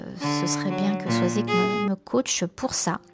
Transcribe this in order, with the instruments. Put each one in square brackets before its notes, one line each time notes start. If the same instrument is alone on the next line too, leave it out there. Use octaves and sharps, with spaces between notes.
[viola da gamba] D3
F#3
A#2
G#4